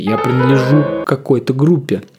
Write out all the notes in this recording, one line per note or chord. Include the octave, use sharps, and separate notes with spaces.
G#4
A4
A#4
B4
G#3 C5
E3 C#5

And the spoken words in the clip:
Я принадлежу к какой-то группе,